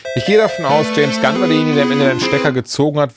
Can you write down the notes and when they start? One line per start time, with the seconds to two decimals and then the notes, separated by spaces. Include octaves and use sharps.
0.05 C5 E5
0.26 D5 F5
0.48 C5 E5
0.70 A3 B4 D5
1.02 A4 C5
1.26 C5
1.35 B3 G#4 B4
1.73 F4
1.78 E4 G#4
1.94 G#4
2.01 D4 F4
2.22 C4 E4 G#4
2.34 B4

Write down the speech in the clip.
Ich gehe davon aus, James Gunn war derjenige, der am Ende den Stecker gezogen hat,